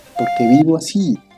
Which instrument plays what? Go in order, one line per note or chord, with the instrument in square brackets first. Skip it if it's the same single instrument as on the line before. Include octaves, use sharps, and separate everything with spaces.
[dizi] F5